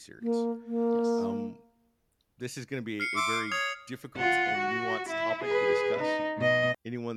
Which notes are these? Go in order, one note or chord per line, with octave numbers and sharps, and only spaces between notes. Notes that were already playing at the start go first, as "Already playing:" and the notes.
A#3
A#3
F6 C7 C#7
E5 C6 D6
C#5 D#6 G#6 F7
F4 F#5
F#4
E4
G#4 B4
D#4
B2 D#5